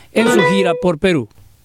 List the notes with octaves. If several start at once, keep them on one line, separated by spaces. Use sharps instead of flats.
A#4
B3
F4
B4